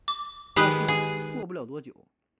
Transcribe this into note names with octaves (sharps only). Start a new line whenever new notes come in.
D6
D#3 G#3 G4 G#4 B4 G5 D#6 F#6
G#4